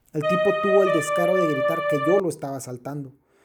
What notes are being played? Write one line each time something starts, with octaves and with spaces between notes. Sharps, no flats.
D#5
D5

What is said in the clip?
El tipo tuvo el descaro de gritar que yo lo estaba asaltando